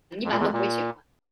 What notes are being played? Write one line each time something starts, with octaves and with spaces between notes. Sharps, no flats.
F2
A#2
E2
F2
A#2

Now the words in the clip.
一般都不会结婚，